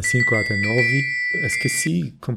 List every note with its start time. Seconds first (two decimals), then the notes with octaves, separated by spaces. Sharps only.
0.04 B6
0.20 B6
0.34 C7
0.63 B6 D7
0.78 B6 D7
1.53 C7